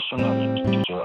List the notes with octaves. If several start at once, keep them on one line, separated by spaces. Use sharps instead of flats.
A2 G3 C4
A2 G3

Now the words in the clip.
сценария идут. Это